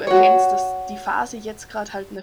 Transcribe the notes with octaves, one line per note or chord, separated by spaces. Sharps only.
F#4 C#5